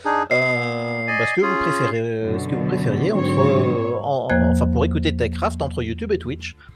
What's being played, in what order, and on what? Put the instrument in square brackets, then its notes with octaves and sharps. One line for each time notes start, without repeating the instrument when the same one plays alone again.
[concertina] D4 D#4 G#4
[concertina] B3 [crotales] C7
[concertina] D5 D#5 G#5
C#4 F4 G#4
[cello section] F#2 B2 D3
[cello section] G#2 C4 C#5 [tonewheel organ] D3 F#3
[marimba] E2 F3 A#3 C5 F#6 G#6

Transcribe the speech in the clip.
euh, bah, ce que vous préférez, euh, ce que vous préfériez entre, euh, en- en- enfin pour écouter TechCraft entre YouTube et Twitch.